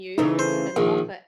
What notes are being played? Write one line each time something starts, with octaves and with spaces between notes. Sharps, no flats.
C#3 E3 A3 D#4
C5
A#1 D#3